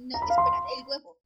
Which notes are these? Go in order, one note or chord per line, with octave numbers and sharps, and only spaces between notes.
A#5
B5
F5
C6